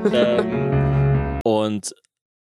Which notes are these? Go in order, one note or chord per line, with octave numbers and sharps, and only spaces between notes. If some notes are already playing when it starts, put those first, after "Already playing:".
Already playing: F#3 A3
A3
F#3
C#3
C#2
C#3
C#2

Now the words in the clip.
ähm, und